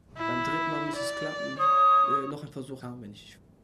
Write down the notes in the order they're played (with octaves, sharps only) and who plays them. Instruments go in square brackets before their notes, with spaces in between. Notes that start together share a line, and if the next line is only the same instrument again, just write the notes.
[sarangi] E4
D5
[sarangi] C#5 [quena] D#6